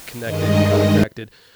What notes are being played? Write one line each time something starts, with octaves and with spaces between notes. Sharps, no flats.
G2 D#3 G#3 D#5